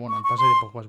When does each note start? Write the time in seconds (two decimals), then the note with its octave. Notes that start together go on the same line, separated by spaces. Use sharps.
0.09 C#6
0.24 C#6
0.38 C6